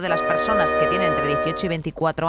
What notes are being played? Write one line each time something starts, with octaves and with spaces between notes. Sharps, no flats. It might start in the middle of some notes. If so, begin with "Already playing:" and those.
D#2 A#2 B3 D#5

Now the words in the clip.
de las personas que tienen entre 18 y 24